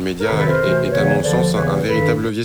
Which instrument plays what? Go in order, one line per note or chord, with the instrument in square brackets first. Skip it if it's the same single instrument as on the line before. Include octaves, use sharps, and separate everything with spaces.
[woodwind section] A#4
F2 C3 D#3 A4 B4
A4 B4
A#4 C5
D2 C3 E3
E2 C#3 E3 B4 C#5
D#2 D3 F3 C5 D5
E2 C#3 E3 B4 C#5
G2 D#3 A4 B4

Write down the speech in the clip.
média est, à mon sens un, véritable levier